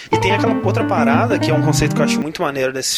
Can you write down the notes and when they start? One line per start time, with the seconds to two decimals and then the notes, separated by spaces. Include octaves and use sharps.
0.13 A2 A4
0.21 A#4
0.30 A3 A4
0.38 D4
0.47 A3 C4
0.63 A2
0.80 A2 D4
0.97 A#3
1.13 A2 C4
1.30 A2 D4
1.41 D#4
1.48 C3 D4
1.64 D#3
1.81 G3
1.97 A#3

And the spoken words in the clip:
E tem aquela outra parada, que é um conceito que eu acho muito maneiro desse